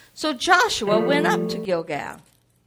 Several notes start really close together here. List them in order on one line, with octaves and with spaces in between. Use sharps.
G3 F3 A3